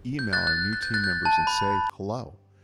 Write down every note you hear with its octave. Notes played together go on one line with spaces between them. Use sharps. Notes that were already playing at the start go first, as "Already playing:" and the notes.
G6
F#6 A6
F#6
F#6
G6
F#6 A6
G6
A5
B5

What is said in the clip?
email our new team members and say hello.